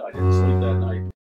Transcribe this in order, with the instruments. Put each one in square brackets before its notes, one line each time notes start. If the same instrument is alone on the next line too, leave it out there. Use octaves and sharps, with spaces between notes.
[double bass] F#2